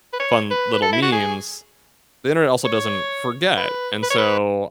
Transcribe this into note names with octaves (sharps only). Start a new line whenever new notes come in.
B4
C#5
B4
B4
A4
E4
F#4
G#4
C#5
B4
B4
C#5
B4